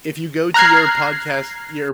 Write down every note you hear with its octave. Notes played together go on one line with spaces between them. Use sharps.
A#5 F6 F#6 G#6 C7